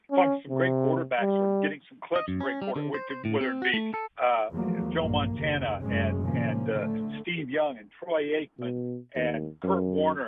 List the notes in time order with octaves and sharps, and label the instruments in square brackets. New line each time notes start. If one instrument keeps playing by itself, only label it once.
[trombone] C#4
C3
G3
[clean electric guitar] D#5
F#2
C#4
G3
D3
C5
C5
A2
C4
F#4
A3
A4
[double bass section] E2 F3 F#3 A3 A#3
A#1 G2 A#3
F#1 D#2 C#3
F#1 F#2 A2 C3 G#3 C#4
A2 C3 D#3 F3 A#3 C#4
A2 D3 A3
[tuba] B2
D#2
F#2